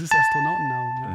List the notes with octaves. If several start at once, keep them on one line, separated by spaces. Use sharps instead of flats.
A5